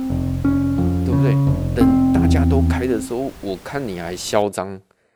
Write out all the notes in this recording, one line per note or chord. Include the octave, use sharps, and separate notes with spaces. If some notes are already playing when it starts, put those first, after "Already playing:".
Already playing: C4
F1
F1 C#4
F2
C#3
F1
F1 C4
E2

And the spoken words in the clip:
对不对？等大家都开的时候，我看你还嚣张